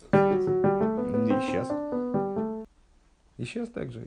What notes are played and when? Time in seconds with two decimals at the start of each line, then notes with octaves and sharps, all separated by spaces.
0.13 G3
0.31 F#3
0.47 F#3
0.64 G3
0.81 A3
0.98 B3
1.14 B3
1.30 C4
1.48 C4
1.70 D4
1.92 B3
2.14 G3
2.36 A3